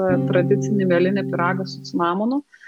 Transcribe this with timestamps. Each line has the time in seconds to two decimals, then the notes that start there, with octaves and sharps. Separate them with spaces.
0.09 C#3 F#3 C4 G4